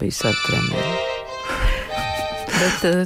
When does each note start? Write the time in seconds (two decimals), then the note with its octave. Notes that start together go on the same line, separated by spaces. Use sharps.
0.22 D6 E6 F#6 A6 D7
0.75 G4 A#4 C5 D#5 E5
1.28 C5
1.88 A4 D#5 G5
2.50 G#4 F#6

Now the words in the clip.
bija savi treneri. Bet uh,